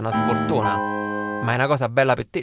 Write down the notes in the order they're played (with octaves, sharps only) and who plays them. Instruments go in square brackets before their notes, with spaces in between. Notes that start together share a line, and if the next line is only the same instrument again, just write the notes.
[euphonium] D#2 [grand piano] A2 G5 [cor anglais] E4
[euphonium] G#2 [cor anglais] C5 [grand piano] G5 B5